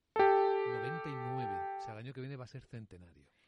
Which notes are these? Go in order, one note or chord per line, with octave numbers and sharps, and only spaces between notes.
G4 A4